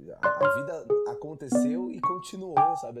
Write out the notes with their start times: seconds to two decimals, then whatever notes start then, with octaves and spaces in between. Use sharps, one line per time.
0.23 D5 C6 F#6
0.41 C#5 C6 F6
0.90 G#4
1.52 B3 D5
2.04 C#6
2.57 G5 G#5 D6